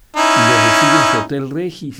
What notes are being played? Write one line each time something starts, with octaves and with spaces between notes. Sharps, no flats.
C#4 D#4 E4